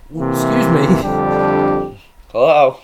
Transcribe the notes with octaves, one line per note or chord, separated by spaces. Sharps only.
C3 E3 A#3
F2 D3 G3 D4 G4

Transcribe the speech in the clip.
excuse me, Hello.